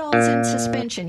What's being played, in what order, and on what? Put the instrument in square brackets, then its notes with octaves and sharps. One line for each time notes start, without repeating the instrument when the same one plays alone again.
[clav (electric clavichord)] A#2